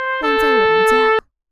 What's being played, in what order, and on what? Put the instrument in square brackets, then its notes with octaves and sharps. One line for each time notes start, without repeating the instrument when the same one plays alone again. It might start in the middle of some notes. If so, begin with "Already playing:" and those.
Already playing: [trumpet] C5
A4